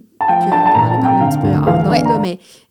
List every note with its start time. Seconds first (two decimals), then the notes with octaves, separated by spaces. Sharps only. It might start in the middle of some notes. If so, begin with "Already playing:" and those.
0.21 A5
0.28 F3 G5
0.51 D4 A5
0.66 A5
0.75 A#2 A#5
0.90 A5
0.97 C4
1.05 G5
1.20 D3 F5
1.43 D2
1.67 E3 F5
1.90 D4
2.06 A#5